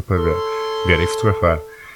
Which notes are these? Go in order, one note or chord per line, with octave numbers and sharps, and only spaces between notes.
C#4 A4 C6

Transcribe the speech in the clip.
para ver, ver e fotografar.